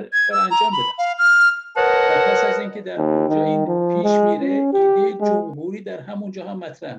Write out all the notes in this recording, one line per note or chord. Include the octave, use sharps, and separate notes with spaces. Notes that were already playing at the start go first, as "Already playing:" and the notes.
G#6
E6
A#5
B5
F5
F6
A#4 B4 C#5 D#5 F#5 A5
D#2
D#3
F3
G#3
C#4
G4
G#3